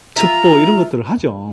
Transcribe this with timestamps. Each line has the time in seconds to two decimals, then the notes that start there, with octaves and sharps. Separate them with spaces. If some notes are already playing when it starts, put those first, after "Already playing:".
0.16 F4 E5 A#5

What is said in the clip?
첩보 이런 것들을 하죠.